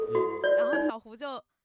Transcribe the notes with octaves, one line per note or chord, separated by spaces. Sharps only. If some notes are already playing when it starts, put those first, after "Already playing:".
Already playing: A4
F#4
D5
D#4